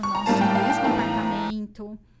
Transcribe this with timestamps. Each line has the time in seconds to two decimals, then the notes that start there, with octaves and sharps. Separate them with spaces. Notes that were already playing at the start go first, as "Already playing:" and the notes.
0.03 C#6
0.15 A#5
0.26 A2 G3 A#3 A5
0.41 G5
0.55 F5
0.70 G5
0.84 A2 E3 A3 A#5
0.99 A#5